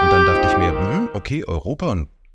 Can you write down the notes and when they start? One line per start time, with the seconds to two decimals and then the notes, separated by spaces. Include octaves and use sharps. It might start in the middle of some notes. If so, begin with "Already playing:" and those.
Already playing: G4
0.29 A#2 F3 C4 D#4
0.66 D#3 C4 D#4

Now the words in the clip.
Und dann dachte ich mir, hm, okay, Europa und